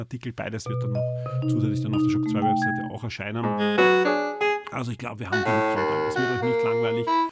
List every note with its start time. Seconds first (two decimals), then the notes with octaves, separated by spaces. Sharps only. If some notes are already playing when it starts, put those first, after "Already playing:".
0.66 B2
0.95 D#5
1.26 C3
1.42 D#4
1.93 D#4
2.26 A3
2.42 G5
2.62 G#6
3.43 G#2
3.59 G#3
3.78 F#3 F#4 B4
4.05 D4 G#4 C#5
4.41 G#4 G#5
5.32 F#4
5.45 A2
5.76 D#2
6.16 F#4
6.42 A#3
7.07 E4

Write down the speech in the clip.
Artikel. Beides wird dann noch zusätzlich dann auf der Shock 2 Webseite auch erscheinen. Also ich glaube, wir haben genug Content. Es wird euch nicht langweilig